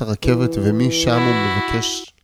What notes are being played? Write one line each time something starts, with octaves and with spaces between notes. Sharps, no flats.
E3
E4 F#4